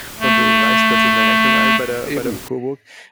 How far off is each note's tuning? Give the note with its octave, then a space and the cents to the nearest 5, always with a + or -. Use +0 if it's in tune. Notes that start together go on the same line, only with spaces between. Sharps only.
A3 +15